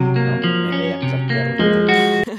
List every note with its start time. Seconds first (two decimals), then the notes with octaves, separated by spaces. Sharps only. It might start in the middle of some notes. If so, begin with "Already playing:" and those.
Already playing: C3 F#3
0.16 A#3
0.44 F3
0.72 C#4
1.02 C3
1.30 A#3
1.59 F3 G#3
1.89 F#4